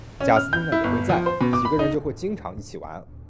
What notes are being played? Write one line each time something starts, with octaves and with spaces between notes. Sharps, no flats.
C#4
F6
G6
E4
G1
F3
C5
B2
D6
B5
D#4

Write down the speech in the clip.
贾斯汀呢也会在，几个人就会经常一起玩。